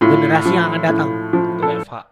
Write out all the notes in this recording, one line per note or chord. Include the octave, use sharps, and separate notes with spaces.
A2 F4
F3
A2
F3
A4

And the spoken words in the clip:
generasi yang akan datang? Untuk FH.